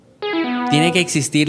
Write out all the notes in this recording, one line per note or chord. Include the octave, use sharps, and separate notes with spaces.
G#4
E4
B3